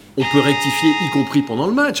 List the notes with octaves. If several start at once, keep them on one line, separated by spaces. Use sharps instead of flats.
G#4 A#5